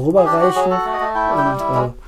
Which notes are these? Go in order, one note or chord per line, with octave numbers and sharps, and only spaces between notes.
G#4
D4 G4
F#4 G4
F#3 G#4
F#4 A4
A3
D#5
A3
E4 G5
G3
G5
G3
E4
G#3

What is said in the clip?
rüberreichen und äh,